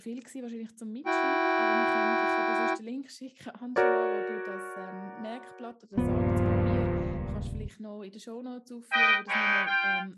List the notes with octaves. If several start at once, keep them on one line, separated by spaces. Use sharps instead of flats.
E4 F#4 G5
F#4 A#4 C#5 D5
D#1 C#2 G2 A#2 F3 B3
B4 D#5 G5
G3 G#3 D#4 B4 C#5 G5
F4 G5